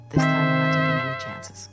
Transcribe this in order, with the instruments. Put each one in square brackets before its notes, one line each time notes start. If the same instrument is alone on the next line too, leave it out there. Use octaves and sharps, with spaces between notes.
[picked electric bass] D#3 C4 [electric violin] C5 E5